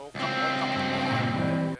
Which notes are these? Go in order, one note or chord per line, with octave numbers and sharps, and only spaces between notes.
C#2 C4
G2
A#2
E3 G3 C4